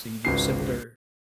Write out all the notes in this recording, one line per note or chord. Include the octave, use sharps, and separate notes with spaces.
G#1 C#2 C7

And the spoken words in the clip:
So you'd use simpler